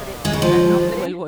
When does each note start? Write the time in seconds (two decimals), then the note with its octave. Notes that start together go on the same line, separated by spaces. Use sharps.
0.25 G#3
0.33 C#3
0.42 F3